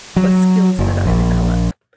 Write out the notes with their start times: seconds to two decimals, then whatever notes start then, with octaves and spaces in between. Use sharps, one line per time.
0.16 F#3
0.79 F#1
1.05 A#1